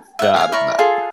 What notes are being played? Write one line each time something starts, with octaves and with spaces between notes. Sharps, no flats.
E5 F#5
F5 F#5 G#5
E4 A#4 D5 C#6
F4 G#4 A4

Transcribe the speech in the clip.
yeah. out of that.